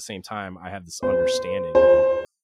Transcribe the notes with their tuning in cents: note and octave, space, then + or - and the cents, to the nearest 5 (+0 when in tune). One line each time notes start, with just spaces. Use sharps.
C5 -25
C5 +15